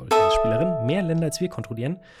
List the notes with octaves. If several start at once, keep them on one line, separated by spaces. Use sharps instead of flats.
A4 E5 D#6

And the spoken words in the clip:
oder diese Spielerin mehr Länder als wir kontrollieren,